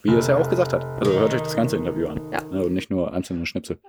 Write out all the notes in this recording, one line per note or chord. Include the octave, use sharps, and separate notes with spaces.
F1
D#3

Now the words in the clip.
Wie er es ja auch gesagt hat. Also hört euch das ganze Interview an. Ja. Ne, und nicht nur einzelne Schnipsel.